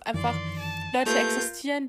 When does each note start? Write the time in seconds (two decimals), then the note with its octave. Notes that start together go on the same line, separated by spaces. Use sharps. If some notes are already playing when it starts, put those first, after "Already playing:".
0.14 F#2 D#3 E3 D5 C6
0.59 A5
1.06 A3 A#3 F4 G4 A#4 B4 G6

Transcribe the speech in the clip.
einfach Leute existieren,